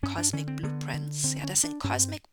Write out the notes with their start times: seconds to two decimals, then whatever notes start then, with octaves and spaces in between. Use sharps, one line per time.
0.03 G2 C#4
0.18 D4
0.33 D3 C#4
0.48 C4
0.63 D3 B3
0.93 D3
1.23 D3 C4
1.44 C#4
1.54 G2
1.63 D4
1.84 G2 C#4
1.99 C4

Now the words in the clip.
Cosmic Blueprints. Ja, das sind Cosmic